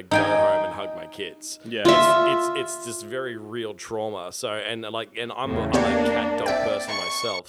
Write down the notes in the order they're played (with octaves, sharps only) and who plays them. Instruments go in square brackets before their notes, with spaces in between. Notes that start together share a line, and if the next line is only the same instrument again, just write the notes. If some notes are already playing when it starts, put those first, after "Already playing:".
[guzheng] D#4 G5 G#5
[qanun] F4 E5
[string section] E2 A2 C#3
[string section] A#3 D4 [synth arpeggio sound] B3 G4 C#5
[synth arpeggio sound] C4 E5 G5 [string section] D5
[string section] C#6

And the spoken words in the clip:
go home and hug my kids. Yeah. it's it's it's just very real trauma. So and like and I'm a, I'm a cat dog person myself,